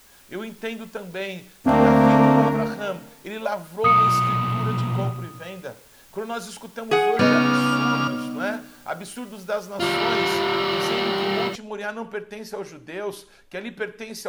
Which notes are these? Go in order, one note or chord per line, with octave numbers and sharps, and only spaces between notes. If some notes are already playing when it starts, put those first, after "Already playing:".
D2 A3 A#3 C4 D4 A#4
B1 A#2 D#6 C#7
G#4 F#5
C#3 G3 B3 D#4 D6 F6
G3 F4